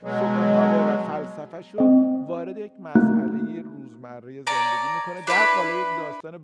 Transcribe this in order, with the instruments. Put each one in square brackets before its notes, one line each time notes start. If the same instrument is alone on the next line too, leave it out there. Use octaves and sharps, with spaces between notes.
[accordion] B2 F#3 G#3
[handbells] C4 D#5
A3 A#3 D#4 F#4 F#6
[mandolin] C#5 D5 A5 A#5
D4 E4 B4 B5